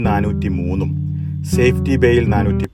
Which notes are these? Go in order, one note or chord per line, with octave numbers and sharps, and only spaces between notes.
E2 D3 G3
F#2 D3
E2 C#3 F#3
E2 B2 G3
A3
G3